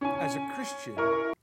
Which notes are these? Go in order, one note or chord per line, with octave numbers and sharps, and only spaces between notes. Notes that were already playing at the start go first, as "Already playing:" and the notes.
C#4 G#5
E4 A#4 C#6